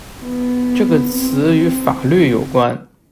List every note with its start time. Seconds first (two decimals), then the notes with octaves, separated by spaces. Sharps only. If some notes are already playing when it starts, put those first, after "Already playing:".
0.23 B3
1.09 C4